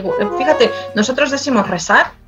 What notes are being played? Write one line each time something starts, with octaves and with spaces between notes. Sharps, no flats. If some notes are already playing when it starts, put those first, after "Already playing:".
B4
G#4
F4
F#5
C#5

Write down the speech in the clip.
fíjate, nosotros decimos rezar.